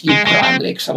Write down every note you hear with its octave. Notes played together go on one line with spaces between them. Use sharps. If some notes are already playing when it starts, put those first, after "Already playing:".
G#3
G#3
C4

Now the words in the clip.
lyukra emlékszem,